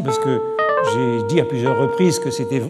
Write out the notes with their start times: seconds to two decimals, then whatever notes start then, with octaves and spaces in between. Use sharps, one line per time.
0.08 A4
0.59 D#5
0.69 D5
0.77 C5
0.87 A#4
1.66 A#4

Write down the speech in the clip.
parce que j'ai dit à plusieurs reprises que c'était